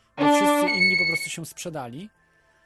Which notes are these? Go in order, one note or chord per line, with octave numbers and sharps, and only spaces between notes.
D4
C#7